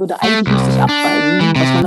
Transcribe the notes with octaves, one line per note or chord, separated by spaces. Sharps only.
A3
C2
D4
E3
C3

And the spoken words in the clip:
würde, eigentlich müsste ich abreisen, was man mhm.